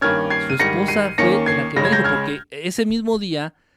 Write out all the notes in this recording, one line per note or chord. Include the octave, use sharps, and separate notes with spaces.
G2 D#3 A#3 C#4 F6 G#6
G#6 C7
D#7
G#2 D#3 G3 A#6 C#7
C7 D#7
D#2 D#3 A#3 C#4 A#6 C#7
G#6 C7
C#2 C#3 G#3 C#4 A#6
G#6
G6 A#6
F6 G#6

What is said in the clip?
Su esposa fue la que me dijo, porque ese mismo día,